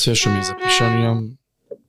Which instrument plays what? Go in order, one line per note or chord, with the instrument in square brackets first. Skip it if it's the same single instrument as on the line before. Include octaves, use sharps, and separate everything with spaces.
[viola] F#4
F#4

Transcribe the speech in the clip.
све што ми е запишано имам